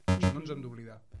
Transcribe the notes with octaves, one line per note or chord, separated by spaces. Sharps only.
F#2 F#3
F#2 F#3